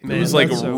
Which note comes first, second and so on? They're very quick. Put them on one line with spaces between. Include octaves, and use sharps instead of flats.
G#3 C#3 F3 E3